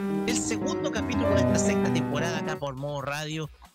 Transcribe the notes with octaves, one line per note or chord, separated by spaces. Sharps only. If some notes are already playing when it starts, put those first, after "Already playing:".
Already playing: G3
D#3
G#2
G#2
F#3
D#3
F#2
F#2
D5
B2 D#5
G3
G3
B2
B2
F#3
F#3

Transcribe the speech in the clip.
el segundo capítulo de esta sexta temporada acá por Modo Radio.